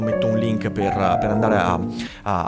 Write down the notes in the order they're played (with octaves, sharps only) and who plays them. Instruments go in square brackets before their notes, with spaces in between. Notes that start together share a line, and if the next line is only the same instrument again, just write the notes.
[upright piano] D5
F#3 C#5
G2
D3
D3
A#3 G5
F#5
A2
F5
D4 E5
B4
F3 A#4
A4
A#1 G#4
A#1
A#2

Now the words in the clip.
metto un link per, per andare a, a,